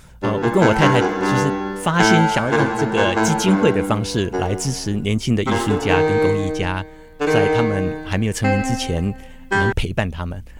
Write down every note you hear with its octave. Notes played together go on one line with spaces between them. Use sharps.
G2
A#2
A2
G2
F#2
G2
A2
A#2
A2
A2
A#2
A2
G2
F#2
C3
A#2
D3
D#3
D3
D#3
C4
G3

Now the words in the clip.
呃，我跟我太太就是发心想要用这个基金会的方式来支持年轻的艺术家跟工艺家，在他们还没有成名之前。能陪伴他们，